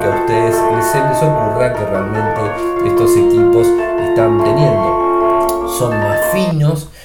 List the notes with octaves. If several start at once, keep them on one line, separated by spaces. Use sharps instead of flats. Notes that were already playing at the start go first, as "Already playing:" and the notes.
Already playing: A3 F4 F#4 C5 D#5
C4 A4
A3
A3 A4
A3 F#4
D#4
D#4
A3
A3
D#4 A#4
D#4 F#4
A#3 A4
A#4
A#3 C#5
C#5
F4
F4 F5
A#3 C6
A#3 A#5
F4 F5
F4 F#5
A3 A5
F4 A#5
C#4 A#5
A3 C6
A3 C6
C#6
F4
C#6
C#4
A3
A#3
A#3
D#4
A5
D#4 A#5
A5
A#3 C6